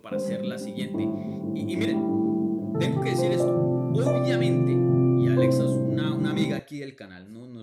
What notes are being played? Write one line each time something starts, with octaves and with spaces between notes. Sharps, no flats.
G3 C5
G3
G3
G3
G3
A2
A2
G3
A2
A2
A2
G3
A2
G3
G3
A2
C3 A4
C3
G4
F3
C5
F3
F3 D5
C3
F3
C3
F3 D5
F3
C3
C3
F3
C3
F3
C3
A2 C5
G3
A2
A2
G3
G3
G3